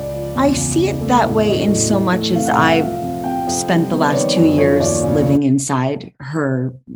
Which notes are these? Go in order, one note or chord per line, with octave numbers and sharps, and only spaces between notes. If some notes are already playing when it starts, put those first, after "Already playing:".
Already playing: C#2 D5
F3
E2
C#3
E2
A3
A2
F#3 D#5
A2
E3
A3
C3 F5
F#5
C2 F5
E5
F3 F5
F2
C3 G5
F2
G3
B3
D5
D#3 C#5
F#2
F3 C#5
D#2 D5
C#3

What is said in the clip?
I see it that way in so much as I spent the last two years living inside her